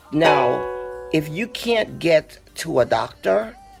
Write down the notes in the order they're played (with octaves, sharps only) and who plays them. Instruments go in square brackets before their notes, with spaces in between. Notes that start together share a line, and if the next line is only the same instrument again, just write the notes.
[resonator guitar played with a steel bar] F#4 B4 C#5 G#5